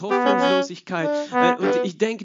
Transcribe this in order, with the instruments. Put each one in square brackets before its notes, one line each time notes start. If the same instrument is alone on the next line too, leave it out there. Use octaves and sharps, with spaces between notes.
[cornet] B3 [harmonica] G4
[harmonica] C#4
C#4
D4
[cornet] B3
[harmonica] D3 G3 B3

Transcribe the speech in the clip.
Hoffnungslosigkeit. Äh, und ich denke,